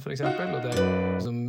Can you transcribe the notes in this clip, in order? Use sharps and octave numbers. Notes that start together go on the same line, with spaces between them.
D#4 F4 F#4
F#2 B4 D5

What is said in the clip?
f.eks., og det som